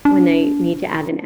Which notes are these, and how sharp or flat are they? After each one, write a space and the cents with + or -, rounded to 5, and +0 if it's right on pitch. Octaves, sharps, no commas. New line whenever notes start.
D4 -30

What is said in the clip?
when they need to add an